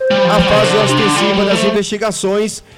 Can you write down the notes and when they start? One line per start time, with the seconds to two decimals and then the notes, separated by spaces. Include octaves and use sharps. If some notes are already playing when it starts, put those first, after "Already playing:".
Already playing: C5
0.11 G3
0.25 F3
0.38 G3
0.53 C3
0.63 D3 C5
0.76 C3 G4
0.89 D4
0.98 D3
1.03 D4
1.16 G3 F4
1.29 G3 G4
1.42 A4
1.51 A3 C5